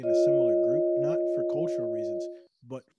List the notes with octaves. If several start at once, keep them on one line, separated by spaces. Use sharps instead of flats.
F4 C#5 D#5